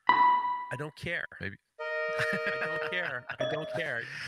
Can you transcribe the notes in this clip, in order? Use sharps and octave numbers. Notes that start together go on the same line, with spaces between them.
B5
A#4 D#5
D#5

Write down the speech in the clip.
I don't care. Maybe. I don't care. I don't care.